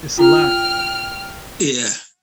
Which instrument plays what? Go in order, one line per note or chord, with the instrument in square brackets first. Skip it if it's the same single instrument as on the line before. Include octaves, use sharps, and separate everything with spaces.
[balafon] F4 A#5 [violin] G5 F6